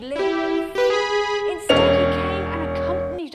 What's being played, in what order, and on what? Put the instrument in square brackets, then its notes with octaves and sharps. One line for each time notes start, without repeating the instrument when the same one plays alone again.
[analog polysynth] E4 G4
G4 B4
G#4 B5
[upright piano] E1 C#4 C#5 F7